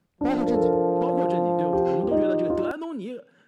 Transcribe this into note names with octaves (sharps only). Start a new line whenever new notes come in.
F3 D4
A#4
A4
A#4
A#4
G4
F4
D#4
F4